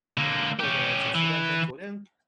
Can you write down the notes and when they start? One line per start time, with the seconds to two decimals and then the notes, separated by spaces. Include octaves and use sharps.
0.17 D3 A#3
0.59 C#4 G4
1.15 E3